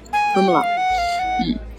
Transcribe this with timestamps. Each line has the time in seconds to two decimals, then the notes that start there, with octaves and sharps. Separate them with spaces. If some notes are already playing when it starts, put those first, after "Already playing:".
0.13 G#5
0.35 G5
0.48 F#5
0.63 F5
0.77 F#5
0.98 F5
1.19 F#5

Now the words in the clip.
vamos lá. Hum.